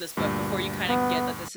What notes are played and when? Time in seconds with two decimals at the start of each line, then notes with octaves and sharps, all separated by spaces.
0.17 D2 G2 A#2
0.89 B3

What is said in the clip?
this book, before you kind of get that this